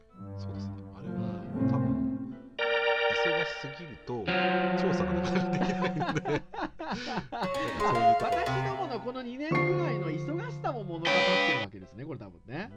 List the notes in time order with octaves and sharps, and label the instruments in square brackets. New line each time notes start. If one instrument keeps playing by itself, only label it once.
[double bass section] G2
F#1 F3
C2 A2 A3 A#3 C4 C#4
[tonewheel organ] A#4 D5 G5 A#5
[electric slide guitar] F3 F#3
[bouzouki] F#3
C#4
D#4
G#3
F5
A3
B4
C3
[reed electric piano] D#2 D3 C#6 [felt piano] F3 C7
[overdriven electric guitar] B4 G5 [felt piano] C#5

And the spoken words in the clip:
そうですね。あれはいは、あの多分、忙しすぎると、調査がなかなかできないんで、 なんかそういうところね、私どものこの2年ぐらいの忙しさも物語ってるわけですねこれ多分ね。